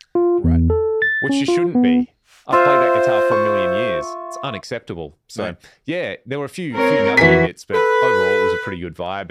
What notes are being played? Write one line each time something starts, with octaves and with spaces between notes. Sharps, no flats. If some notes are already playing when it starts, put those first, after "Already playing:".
F4
E2
A4
A6
C#4
F4
B3
F4 C5 E5
C#6
C4 A#4 C#5
F2 E3 F#4 G#5 B6
A4 B4